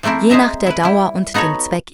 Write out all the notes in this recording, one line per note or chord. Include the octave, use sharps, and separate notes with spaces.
F3 A3 A#3 C4 E4
G#3 C5 D#5 E5 A#5
E4 B4
G3 E4
B3 D#4 F#4 A4 C#5